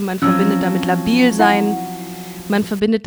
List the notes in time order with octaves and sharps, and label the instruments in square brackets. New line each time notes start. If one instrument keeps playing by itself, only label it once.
[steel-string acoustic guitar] F3 F#3 C4 [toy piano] C#4 E6
[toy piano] E4 F#5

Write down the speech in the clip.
man verbindet damit labil sein, man verbindet